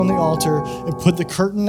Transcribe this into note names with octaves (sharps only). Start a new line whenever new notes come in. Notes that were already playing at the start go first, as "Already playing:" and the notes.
Already playing: C#2 B2 G3 B3 D4 C#6
G#5
G5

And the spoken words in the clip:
and the altar and put the curtain